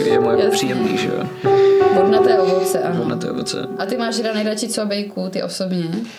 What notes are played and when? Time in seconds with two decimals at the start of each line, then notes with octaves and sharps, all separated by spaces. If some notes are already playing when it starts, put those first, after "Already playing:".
Already playing: A4
0.10 G4
0.22 G4
0.33 F#4
0.79 F#4
1.46 G4
1.80 F#4
1.97 G4
2.14 F#4